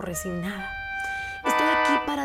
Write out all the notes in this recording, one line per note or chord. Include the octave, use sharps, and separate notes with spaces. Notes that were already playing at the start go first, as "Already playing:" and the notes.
D#5
G5
D#4 B4 F#5 A5 B5 D6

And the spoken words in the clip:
resignada. Estoy aquí para